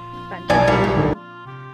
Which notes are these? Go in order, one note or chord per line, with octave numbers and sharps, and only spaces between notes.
B1 F2 D5 G#5
A#2 G3 A#3
C#2
G#2 D3 D#3